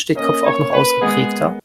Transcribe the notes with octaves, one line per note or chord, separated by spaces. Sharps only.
A#3 C#4 D#5
C#5
B4
G#3 B3 G#4